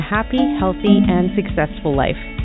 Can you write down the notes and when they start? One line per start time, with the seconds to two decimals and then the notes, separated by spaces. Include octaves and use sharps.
0.38 D4 F5
0.86 G3 G#3 B3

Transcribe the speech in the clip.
happy, healthy, and successful life.